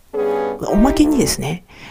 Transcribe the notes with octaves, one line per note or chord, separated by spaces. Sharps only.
G2 B3 C#4 G#4
D#4 E4 G4
D2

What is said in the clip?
おまけにですね、